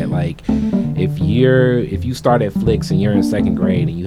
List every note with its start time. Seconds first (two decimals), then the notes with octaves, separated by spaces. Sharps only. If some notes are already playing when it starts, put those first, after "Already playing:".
Already playing: G3 A#3
0.12 D3
0.49 D2 A3 C4
0.62 A3
0.73 G3 A#3
0.84 D3
0.97 D3
1.20 F2 D#3
1.57 D3
1.94 F2
2.30 D3
2.55 G3
2.66 D2 D3 F3
2.90 D#3
3.03 C3
3.15 A#3 D4
3.39 D2 A3 C4
3.62 G3 A#3
3.75 C3 D#3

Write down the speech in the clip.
that like if you're if you start at FLICS and you're in second grade and you